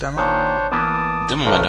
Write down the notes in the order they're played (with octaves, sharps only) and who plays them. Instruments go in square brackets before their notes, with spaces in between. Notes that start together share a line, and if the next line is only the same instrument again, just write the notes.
[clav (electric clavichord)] A#2 D#3 [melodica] D4 C5 C#5
[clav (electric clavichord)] E3 A#3 B3 [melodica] A5 D6 D#6
[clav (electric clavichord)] B1 F2 D#3 [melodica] A3 D4 A#4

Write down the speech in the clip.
Danmark. det må man da